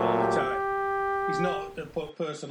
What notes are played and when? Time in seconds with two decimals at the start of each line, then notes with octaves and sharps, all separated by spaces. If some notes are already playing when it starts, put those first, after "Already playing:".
Already playing: A#2 F#3 A3
0.18 G4